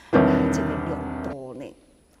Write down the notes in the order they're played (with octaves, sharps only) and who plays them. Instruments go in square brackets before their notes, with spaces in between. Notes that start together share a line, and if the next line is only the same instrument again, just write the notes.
[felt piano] E1 C2 C3 D#3 E3